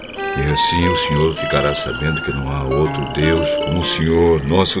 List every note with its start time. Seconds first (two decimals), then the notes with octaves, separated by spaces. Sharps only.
0.17 G4
0.52 A#5
0.82 B4
1.37 E5
1.91 F6
2.71 C#5
2.85 C#3
3.22 D4
3.35 D4
3.61 A4
3.82 F3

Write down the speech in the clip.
E assim o senhor ficará sabendo que não há outro Deus como o senhor, nosso